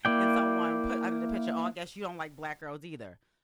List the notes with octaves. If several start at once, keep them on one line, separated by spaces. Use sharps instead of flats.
A#3 E4 D5 G5